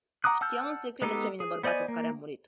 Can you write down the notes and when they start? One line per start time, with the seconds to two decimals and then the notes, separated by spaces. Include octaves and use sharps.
0.24 F#5 A#5 D6 D#6 F#6
0.41 F#5 A5 E6 F6 G6
1.02 G#3 B3 D#4 G4 A4
1.40 G#4
1.63 B3 C5 D5 D#5 G#5
1.88 A#3